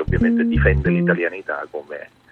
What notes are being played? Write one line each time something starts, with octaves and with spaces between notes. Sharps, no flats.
D#1
A#3
C#2
F3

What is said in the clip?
ovviamente difende l'italianità come